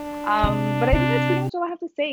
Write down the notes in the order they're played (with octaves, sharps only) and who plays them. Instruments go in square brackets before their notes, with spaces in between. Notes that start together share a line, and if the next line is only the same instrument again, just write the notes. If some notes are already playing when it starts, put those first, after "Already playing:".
Already playing: [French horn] D4
[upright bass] C3
[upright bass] C3 [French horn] D4